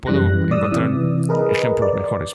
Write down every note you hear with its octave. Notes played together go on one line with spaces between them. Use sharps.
F#2 E3 G3 F#6 A#6
D5 D#6 E6
C3 E3
G#4 A#4 B4 D#5
D5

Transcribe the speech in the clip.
puedo encontrar ejemplos mejores,